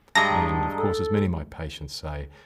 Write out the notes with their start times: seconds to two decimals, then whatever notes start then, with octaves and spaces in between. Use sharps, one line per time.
0.15 G2 G3 G#3 A5 A#5 D#6 A#6
0.77 A4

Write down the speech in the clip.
And of course, as many of my patients say,